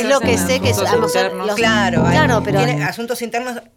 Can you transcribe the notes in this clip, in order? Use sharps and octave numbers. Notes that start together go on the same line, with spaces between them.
F#2
G#2
B4
A#1
F1
D3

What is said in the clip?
es lo que sé que claro, claro, pero tiene asuntos internos